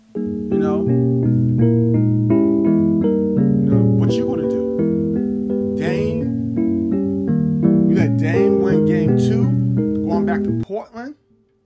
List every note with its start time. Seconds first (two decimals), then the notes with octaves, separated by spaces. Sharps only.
0.15 G3 A#3 D#4 G#4
0.51 G3 A#3 E4 G4
0.87 B2 A#3 C#4 G4
1.23 B2 G#3 B3 D#4
1.58 A#2 A#3 E4 A#4
1.94 A#2 G#3 D#4
2.30 G#3 C#4 E4 G4
2.65 E3 G#3 B3 E4
3.01 G3 A#3 D#4 A#4
3.36 C#3 G3 A#3 C#4 G#4
3.72 A#2 G3 C#4 G#4
4.07 A#3 E4 G4 B4
4.43 A#3 C#4 G4 B4
4.78 E3 G#3 B3 E4 A#4
5.14 G#3 B3 G4
5.49 G#3 B3 G4 B4
5.85 D#3 A#3 E4 G#4 B4
6.21 A#2 A#3 C#4
6.56 G3 A#3 C#4 E4
6.92 G3 C#4 G4
7.28 D#3 G3 A#3
7.63 E3 G3 A#3 E4
7.99 A#2 G#3 C#4
8.34 G#3 C#4 G4 A#4
8.70 D#3 G#3 D#4 A#4
9.06 B2 G#3 B3 G4
9.41 B2 G3 C#4
9.77 G#3 D#4 A#4
10.13 G#3 B3 G4
10.48 A#2 A#3 E4